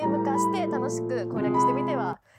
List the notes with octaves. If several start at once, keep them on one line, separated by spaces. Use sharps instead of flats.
A2 E3 G3 A#5
B5
A#2 F3 A3
C3 F3 G#3
B5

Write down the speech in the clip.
ゲーム化して楽しく攻略してみては